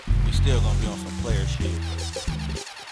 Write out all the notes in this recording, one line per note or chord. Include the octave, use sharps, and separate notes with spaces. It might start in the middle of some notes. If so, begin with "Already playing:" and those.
F1 G#2
F1
E2 F#3
B1 D3
E2
C#2 D#3